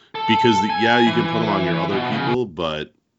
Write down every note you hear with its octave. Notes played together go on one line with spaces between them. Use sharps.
A4
G#5
E3
B2
C#3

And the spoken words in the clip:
because the, yeah you can put them on your other people but